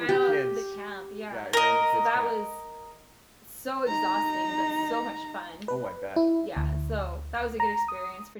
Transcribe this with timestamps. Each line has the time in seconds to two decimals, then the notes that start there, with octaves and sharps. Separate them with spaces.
0.09 G4
1.53 A#4 D#5
3.87 D#4 A#5
5.68 B4
6.16 E4
6.57 D2
7.60 A#5
7.88 D#6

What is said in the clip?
with the kids. The camp, yeah. Yeah, you ran the kids. so that camp. was so exhausting, but so much fun. Oh, I bet. Yeah, so that was a good experience for